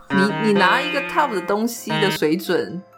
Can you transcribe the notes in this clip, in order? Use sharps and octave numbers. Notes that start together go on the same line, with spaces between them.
C#3
D#3
F3
D#3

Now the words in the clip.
欸、你你拿一个 top 的东西的水准，